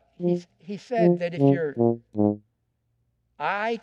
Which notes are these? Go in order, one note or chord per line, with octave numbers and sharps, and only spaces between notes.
F3
F3
C#3
A#2
G#2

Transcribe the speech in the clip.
he, he said that if your eye